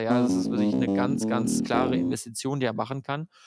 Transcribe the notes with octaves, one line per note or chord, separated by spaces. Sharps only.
B2
F#2
A1
G#2
C2
G2
D#1
A2
D#1
F1
F2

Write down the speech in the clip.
Ja, das ist wirklich eine ganz, ganz klare Investition, die er machen kann.